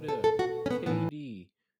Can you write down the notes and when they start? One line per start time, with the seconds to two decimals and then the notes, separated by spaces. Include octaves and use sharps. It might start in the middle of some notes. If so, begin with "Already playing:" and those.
Already playing: B2
0.08 A4
0.24 A4
0.39 F#4
0.66 C#4
0.70 B3
0.86 A2 E3 B3